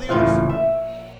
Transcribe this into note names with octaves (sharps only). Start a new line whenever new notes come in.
C#2 A2 C#3 E3 F4 F5
E5